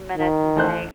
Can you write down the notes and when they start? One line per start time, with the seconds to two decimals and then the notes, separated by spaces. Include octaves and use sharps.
0.17 D#3
0.56 A1 C5 F#6